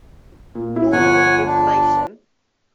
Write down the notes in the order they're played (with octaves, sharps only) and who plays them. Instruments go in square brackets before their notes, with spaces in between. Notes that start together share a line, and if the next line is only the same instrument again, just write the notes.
[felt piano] A#2
E4
[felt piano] G1 F3 [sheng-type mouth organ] C#5 F#5 G#5
[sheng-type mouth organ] D4